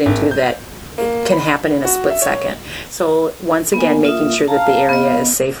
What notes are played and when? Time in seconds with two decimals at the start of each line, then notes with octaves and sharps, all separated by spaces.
0.06 G#1
0.31 G6
0.98 A#3
1.32 B5
1.85 F#4
2.10 E5
2.22 C#5
3.74 A#3 B3 G#5
4.05 F4 E5 D#6
4.48 F5 A5 A#5
4.89 B3 D#5